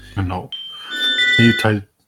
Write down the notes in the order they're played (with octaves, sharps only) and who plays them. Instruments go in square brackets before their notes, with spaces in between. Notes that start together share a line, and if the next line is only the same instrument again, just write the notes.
[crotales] G7
[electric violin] F#6 A6
[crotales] B6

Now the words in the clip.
Genau. Nee, Teil